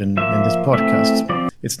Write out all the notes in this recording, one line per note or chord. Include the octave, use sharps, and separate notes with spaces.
F3 A#3 E5
E3 A3 C4 E5
F3 C4 D5